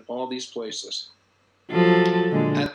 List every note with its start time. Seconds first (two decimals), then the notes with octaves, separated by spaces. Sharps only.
1.70 F3 F#3 A4
2.31 A#2 D3 G#3